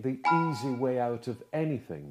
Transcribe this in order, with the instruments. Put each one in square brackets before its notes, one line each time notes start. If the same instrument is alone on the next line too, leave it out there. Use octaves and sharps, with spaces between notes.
[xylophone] F#5 G#5 B5 F6